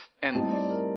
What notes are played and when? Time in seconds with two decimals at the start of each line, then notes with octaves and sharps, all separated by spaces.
0.24 G5
0.35 A2 G3 C4 D#4 A5
0.52 D5
0.70 A#4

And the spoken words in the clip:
En,